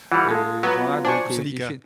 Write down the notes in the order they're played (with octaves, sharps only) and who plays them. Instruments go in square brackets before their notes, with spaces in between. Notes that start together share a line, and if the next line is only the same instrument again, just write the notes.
[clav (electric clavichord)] E3 G3 [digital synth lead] F4 [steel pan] F#5 B5
[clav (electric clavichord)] G#3 [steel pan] A4 F5
[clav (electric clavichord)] F#3 [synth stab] B3
[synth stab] D4 [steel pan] C5 G#5 C#6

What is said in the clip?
et voilà, donc le syndicat,